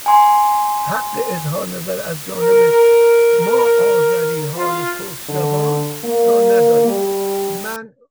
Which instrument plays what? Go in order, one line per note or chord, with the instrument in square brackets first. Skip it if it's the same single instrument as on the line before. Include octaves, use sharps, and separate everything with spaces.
[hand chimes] G#5 C6
[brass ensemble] A#4
F4
[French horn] D3
A#3
G3